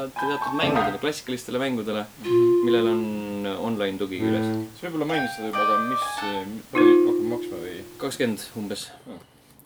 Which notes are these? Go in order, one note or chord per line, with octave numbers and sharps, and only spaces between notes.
G#5 A5 B5 G6
A5 C#6
D2 C3 A4 D5 D#7 E7
F5 F#5 A#5 D#6 G6 B6
F4
A2
F5 G5
D5 D#5 G5
G#5
A4 F#5
D#4 F4 C5